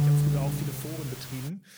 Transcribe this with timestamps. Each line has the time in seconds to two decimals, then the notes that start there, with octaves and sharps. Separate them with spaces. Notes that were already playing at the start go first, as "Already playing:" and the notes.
Already playing: D3
0.13 C2 C3